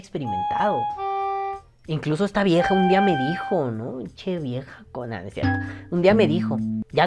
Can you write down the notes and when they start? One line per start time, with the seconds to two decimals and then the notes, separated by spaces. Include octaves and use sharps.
0.24 G#5
0.98 G4
2.58 G5
5.43 G2 C4 G#6
6.09 A2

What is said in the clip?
experimentado. Incluso esta vieja un día me dijo, ¿no? Che vieja, con nada, es cierto. Un día me dijo, ya